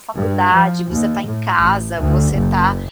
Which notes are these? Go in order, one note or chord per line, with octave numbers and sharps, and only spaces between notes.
G2
F3
D#2
A2
A1
D2
F#1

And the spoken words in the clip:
faculdade, você está em casa, você está